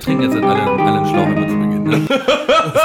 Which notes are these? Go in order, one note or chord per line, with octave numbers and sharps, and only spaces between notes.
C3 G3 C4
C4
D#4
C3 G3 G4
G#4
B4
G2 D#3 G#3 G4
G2 D#3 G#3 F4
D#4
D#4
G#2 D#3 G#3
D#3 G#3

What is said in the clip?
trinken jetzt halt alle, alle einen Schlauch einmal zu Beginn, ne? ist,